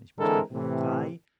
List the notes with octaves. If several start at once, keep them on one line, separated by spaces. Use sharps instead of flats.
D3 E3 G#3 C4 A4 A#4
A2 C3 E3